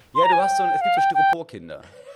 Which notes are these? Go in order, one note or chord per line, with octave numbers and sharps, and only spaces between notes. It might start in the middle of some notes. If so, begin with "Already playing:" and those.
C6
A#5
G#5
G5
F5
G5
G5